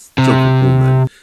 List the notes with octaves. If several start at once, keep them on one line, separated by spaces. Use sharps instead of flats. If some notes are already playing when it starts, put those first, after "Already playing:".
C3